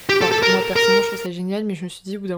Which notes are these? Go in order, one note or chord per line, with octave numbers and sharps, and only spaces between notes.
G4
A4
A4
A#4
A#4